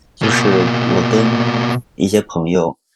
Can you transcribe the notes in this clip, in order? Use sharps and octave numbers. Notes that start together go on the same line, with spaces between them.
B2 A#3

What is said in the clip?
就是我跟一些朋友，